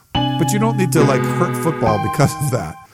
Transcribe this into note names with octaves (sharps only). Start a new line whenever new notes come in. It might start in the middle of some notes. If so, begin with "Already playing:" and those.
C3 D4 G#5 F#7
B2 G#3
D#3 G5 C6